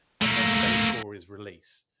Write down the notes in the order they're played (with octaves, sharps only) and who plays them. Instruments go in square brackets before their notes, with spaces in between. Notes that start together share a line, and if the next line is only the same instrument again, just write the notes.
[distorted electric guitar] A3 A#3